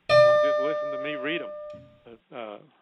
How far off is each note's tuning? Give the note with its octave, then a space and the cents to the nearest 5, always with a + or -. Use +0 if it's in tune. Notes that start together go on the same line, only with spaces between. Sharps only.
D5 +35